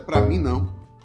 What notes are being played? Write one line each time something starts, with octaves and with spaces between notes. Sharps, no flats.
E2 G#2
E2
F#2